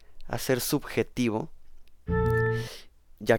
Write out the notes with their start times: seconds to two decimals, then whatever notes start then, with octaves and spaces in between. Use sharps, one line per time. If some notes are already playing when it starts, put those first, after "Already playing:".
2.08 A#1 F2 A4
2.24 A#2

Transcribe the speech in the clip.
a ser subjetivo. Ya